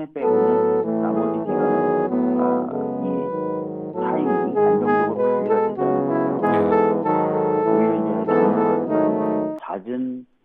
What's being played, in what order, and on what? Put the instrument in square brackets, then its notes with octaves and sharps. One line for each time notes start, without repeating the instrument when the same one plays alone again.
[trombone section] A2 F#3 B3 A4
A2 E3 A3
G#4
E2 D#3 F#3 B3 G#4
A2 F#3 B3
B4
F#2 C#3 G#3 B3 A4
B4
G#2 D#3 F#3
A2 F#3 B3 A4
G#4
G#2 D#3 G#3 G#4
G#4
B2 G#3 B3 B4
A4
C#2 C#3 F#3 B3 F#4
E4
G#2 E3 G#3 B3 G#4
A4
G#2 D#3 F#3 A4
A4
A2 E3 A3
G#2 E3 B3 A4
A4
G#2 D#3 F#3 A3 D#4
D#4